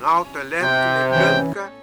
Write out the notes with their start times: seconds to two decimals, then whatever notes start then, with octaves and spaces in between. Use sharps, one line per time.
0.62 C3 G5
1.11 E3 C#4 G5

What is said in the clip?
Autoelétrica e Mecânica